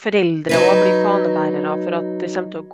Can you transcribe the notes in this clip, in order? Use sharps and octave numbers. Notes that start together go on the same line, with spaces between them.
F#3 D#4 B4